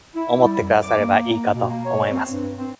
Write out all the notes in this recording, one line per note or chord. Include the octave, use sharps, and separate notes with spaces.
E4
G3
F#2
D6
A#3
B2
A#3
C#5
C4
G2
C4